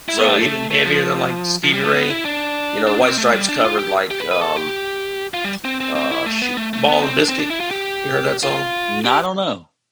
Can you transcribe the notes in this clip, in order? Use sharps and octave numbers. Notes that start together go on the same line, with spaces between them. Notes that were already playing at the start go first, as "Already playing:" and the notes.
E4
B3
A3
A3
F3
F3
G3
A3
B3
E4
D4
D4
C4
A3
G3
D4
F4
G4
G4
B4
B4
A4
G4
F4
G3
C4
C4
C4
E4
A3
B3
A3
A3
B3
C4
D4
C4
D4
E4
F4
G4
F4
G4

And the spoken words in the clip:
So Right. even heavier than like Stevie Ray. You know, White Stripes covered like um, uh, shoot, Ball and Biscuit. You heard that song? No, I don't know.